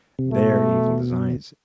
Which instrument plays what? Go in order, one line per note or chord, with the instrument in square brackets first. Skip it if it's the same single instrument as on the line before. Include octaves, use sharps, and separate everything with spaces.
[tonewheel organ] C3
[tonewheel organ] B2 [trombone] A3